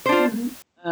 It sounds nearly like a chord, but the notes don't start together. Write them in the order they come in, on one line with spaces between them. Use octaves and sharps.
C5 D4 F4